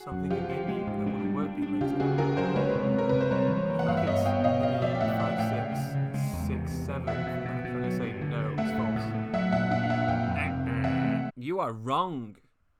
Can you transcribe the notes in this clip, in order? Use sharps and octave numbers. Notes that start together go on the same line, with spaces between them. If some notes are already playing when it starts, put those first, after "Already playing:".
Already playing: F#4 G#4
F#2
F3 F4 G4
F3
G#3
G#2
D4
G3
D4
D4
C#3 F4 G4
C#3 F#4 G#4
C#3 G#4 A#4
F#3 A#4 C5
G#3 B4 C#5
C3
C3 A#4
C3 B4
C5
G3 B4 C#5
E3
A#3
F#5
G2 F5
E5
B3 C#5 D#5
B3 F5 G5
B2 D#5 F5
B2 D#5 F5
F3 D5 E5
G5
A2 E5 F#5
F3 E5 F#5
A2 F5 G5
C#3
C#3
C#3
G#3
E2
C3
E2
F3
B2 E5 F#5
B2
B2
B2
F#3
G2
D3
G2
A3 E5 F#5
A2
A2
A3
F#3 E5 F#5
A#2 E5 F#5
D4 E5 F#5
F5
A#2 E5 F#5
F2 F5 G5
F2
C3
C3
E3 E5 F#5
A3